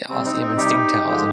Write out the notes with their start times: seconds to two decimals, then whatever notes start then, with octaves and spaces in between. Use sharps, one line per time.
0.09 C3 G3 C4
0.24 C4 D#4
0.40 C4 D#4
0.56 C3 G3 D#4 G4
1.05 D3 F3 G#3 D#4 G4